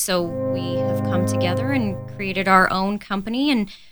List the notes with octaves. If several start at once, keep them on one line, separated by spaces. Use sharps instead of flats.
G#2 C3 C4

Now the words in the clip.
So we have come together and created our own company, and